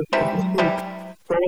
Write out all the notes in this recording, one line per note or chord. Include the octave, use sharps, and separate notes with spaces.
C3 E3 G3 G#3
F#3
C3 E3 G3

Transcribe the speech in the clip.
es transgresión. Toda